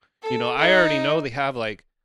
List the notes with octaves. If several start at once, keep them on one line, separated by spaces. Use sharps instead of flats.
A4
D#4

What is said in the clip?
You know, I already know they have like